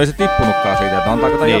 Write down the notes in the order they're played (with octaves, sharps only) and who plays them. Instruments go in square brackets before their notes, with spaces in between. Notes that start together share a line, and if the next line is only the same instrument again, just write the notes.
[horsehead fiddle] D5 G5
D4 A#4